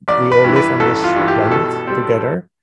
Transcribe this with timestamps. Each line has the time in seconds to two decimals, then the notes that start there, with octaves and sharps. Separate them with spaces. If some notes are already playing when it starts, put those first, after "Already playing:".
0.08 A1 D5
0.32 B4
0.44 G2 E3
0.56 B4
0.80 A1 A4
1.04 F4
1.16 G2 E3
1.28 G4
1.52 B2 A4
1.87 G3 C4